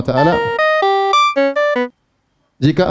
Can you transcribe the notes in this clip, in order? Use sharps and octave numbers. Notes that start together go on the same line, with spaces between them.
A5
A#4
D#5
G4
D6
C#4
D5
B3